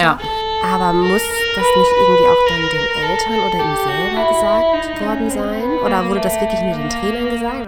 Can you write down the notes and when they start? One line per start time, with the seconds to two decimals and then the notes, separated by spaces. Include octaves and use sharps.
0.18 A4
1.03 A#4
1.32 A#4
1.60 B4
1.89 B4
2.46 A#4
3.02 A4
3.30 A4
3.59 G4
3.88 F#4
4.16 E4
4.73 D#4
5.01 C#4
5.29 C4
5.59 B3
5.86 A#3
6.15 A3
6.71 A#3